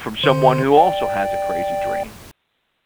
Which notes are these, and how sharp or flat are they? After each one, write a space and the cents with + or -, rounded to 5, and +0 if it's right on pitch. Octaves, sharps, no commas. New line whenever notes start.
D3 +20 C5 +0 C6 +0
D5 +0 G5 +0